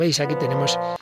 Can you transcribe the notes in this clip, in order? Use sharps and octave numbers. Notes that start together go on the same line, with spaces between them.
A#2 F3 B3